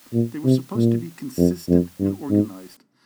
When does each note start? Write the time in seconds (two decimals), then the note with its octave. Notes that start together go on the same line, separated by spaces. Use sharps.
0.13 A#2
0.45 C3
0.76 A#2
1.38 F2
1.69 F2
1.99 G2
2.30 G#2